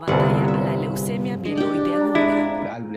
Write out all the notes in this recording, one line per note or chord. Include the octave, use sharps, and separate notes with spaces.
G1 C2 G3 F#5
E5
G#3 D4
G4 G5
G#3 E4